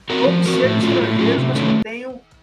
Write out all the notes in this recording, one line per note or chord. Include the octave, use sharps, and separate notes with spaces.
C4 F#4 A#4
F3
C4 F#4 A#4
A2
F#3 A3 C#4 F4
A2
F#3 A3 C#4 F4
C3
D#3 A3 C#4